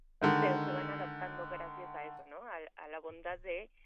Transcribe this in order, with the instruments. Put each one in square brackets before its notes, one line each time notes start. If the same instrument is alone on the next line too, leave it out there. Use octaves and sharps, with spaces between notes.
[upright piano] D3 D#3 G#3